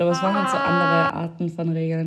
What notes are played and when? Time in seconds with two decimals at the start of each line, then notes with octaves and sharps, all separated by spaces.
0.10 C4
0.26 E4
0.35 C#4
0.44 C4
0.53 C#4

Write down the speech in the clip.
Aber es waren halt so andere Arten von Regeln.